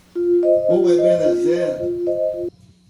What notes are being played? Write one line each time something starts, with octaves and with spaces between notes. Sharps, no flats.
F4
C5 D#5
F4
C5 D#5
F4
C5 D#5
F4
C5 D#5
F4